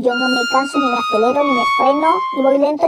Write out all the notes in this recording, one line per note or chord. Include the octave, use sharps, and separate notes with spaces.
F6
D#6
C#6
C6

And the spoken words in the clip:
yo no me canso, ni me acelero, ni me freno, ni voy lento,